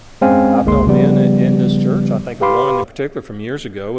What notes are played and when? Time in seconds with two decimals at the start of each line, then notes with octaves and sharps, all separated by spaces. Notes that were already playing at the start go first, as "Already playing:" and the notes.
0.22 G#3 C4 C#4 C5 F5 G#5
0.65 G1 C#2 G#3 A#3 C6
0.87 C#3 F3 G3 B3
2.41 G4 B4 F5 B5 C6 D6